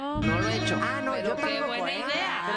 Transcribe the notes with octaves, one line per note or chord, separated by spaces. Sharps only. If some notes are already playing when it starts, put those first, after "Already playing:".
A#2
A2 D#4
F4
F#4
D#4
C#4
C4